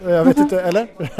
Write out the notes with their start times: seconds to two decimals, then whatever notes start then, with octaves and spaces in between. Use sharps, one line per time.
0.24 C4
0.36 D4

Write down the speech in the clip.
Jag vet inte, eller?